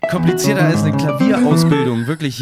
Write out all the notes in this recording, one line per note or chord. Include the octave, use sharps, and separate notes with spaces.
E5
E2
F#4
C#3
D#3
G#2
C#3
D5
C4
B3
E3
A4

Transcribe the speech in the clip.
komplizierter als eine Klavierausbildung, wirklich.